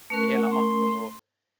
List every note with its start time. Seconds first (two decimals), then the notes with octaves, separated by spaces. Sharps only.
0.10 A3 C#4 A#4 B4
0.34 F#5
0.51 C6